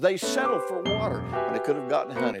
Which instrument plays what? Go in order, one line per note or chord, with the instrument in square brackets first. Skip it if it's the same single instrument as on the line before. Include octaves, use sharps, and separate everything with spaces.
[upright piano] A3 B3 C#4
G4 B4 C5 D6
E1 F#2 C7 G7
F#4 G4 B4 E5 G#5
A#3 B3 F#4 B4 C5 C#7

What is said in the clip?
They settled for water when they could have gotten honey.